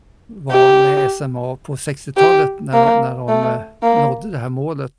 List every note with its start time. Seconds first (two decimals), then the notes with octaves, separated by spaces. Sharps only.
0.51 G4
2.17 G4
2.73 A#3
3.28 A3
3.83 A#3